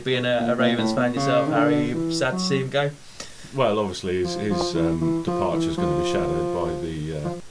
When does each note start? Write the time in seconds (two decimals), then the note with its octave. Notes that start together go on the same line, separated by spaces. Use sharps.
0.13 B2
0.39 A#2
0.59 A#2
0.78 A2
0.97 B2
1.16 C#3
1.47 D#3
1.55 D3
1.94 E3
2.32 F#3
4.24 F3
4.50 F3
4.75 E3
5.01 E3
5.27 F3
5.53 E3
5.78 F3
7.25 F3